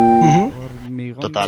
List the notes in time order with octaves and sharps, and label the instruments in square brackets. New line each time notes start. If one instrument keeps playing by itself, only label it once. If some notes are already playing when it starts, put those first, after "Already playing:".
Already playing: [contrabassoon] A#2 [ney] G5